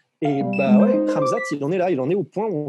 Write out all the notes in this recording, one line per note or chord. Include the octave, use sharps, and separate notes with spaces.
F5
G3
E7
G#3
C5
D#4
C5
D6
B6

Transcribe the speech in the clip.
Et bah ouais, Hamzat, il en est là, il en est au point où on